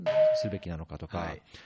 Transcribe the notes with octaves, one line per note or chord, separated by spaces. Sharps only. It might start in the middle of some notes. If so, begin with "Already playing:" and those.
D#5